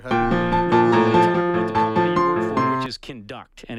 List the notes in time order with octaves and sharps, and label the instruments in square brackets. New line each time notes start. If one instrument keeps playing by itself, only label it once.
[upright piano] A#2 G5
F3
F3 A5
A#2 A5
A2 A#5
F3 A5
F3
A2
A2 A5
F3 A5
F3 C6
A2
C3 C6